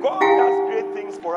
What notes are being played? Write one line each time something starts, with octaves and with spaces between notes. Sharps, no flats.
E4 G4 F5 G5 G#5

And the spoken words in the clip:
God does great things for